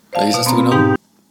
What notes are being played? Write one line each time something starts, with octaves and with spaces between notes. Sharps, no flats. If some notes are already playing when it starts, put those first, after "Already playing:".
C5 D5 F5 A5
B2
B3 C4 A#5
G#2 B2 D#4 G4 G5 G6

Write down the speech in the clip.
Welches hast du genommen?